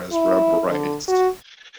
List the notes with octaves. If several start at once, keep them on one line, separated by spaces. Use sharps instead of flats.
E4
D3
F#4